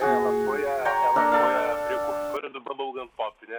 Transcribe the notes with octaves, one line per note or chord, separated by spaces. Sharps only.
F#4 G#4
C#5 G5 A#5 C6
A#3 D4 A4 A#4
A4 D5 F5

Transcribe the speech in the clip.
É, ela, foi a, ela foi a precursora do Bubblegum Pop, né?